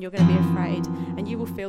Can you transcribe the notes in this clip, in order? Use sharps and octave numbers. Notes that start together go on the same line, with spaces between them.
F#2 E3 F3 B3 C4